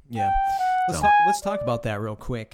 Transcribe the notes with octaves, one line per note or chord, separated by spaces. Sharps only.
G5
F#5
G#5
D5